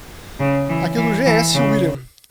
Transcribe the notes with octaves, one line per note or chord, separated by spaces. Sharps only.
C#3
E3
E3
E3
C#3